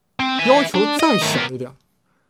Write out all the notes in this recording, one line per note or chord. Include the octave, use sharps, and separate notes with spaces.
C4
E5 G#5
D4
D#5
D#3 A3
B3 A#4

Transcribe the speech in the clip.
要求再小一点。